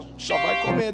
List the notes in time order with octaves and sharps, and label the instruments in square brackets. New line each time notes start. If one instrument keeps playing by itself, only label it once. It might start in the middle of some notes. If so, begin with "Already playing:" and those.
[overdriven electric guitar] G4 [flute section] F5 C6 C#6
[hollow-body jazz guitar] C2 F3 [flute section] C#5 F5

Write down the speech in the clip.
só vai comer